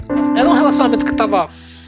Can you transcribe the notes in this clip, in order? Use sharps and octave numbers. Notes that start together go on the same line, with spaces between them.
C4 D4
C4 D4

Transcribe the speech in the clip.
era um relacionamento que tava